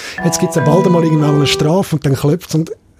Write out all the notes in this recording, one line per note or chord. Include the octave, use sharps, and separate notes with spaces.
E3 F#3
D3 E3 A#3 B4
G4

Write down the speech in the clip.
jetzt gibt es bald mal irgendwann mal eine Strafe und dann klopft und